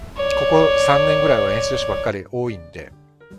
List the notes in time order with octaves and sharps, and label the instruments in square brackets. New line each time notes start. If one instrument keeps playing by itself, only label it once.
[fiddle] C#5 D5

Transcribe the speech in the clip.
ここ3年ぐらいは演出助手ばっかり多いんで、